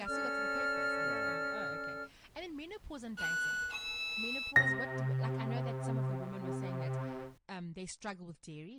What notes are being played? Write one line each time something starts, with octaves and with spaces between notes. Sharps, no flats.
C#4 A4 D5 F6
F#6
E6
C3 A#6